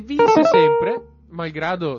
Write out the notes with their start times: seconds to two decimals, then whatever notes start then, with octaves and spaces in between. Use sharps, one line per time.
0.19 A#4
0.28 A4
0.36 D#4
0.45 E5
0.54 A#4